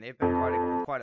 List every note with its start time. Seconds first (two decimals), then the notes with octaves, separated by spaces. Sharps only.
0.22 F2